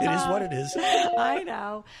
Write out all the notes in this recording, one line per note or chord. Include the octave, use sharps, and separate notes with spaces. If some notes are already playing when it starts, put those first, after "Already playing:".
Already playing: F#5
F4
A#4
F4
C#5
F#5
F4 F5
A#4 F5